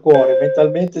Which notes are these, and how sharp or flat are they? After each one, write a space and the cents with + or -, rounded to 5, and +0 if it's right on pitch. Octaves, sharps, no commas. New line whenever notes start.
C5 +10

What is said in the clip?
cuore. Mentalmente